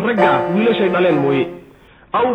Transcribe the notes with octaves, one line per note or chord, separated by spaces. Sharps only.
F3 D5 F#5 A5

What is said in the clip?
ragga ah wiilashay dhaleen mooye. Aw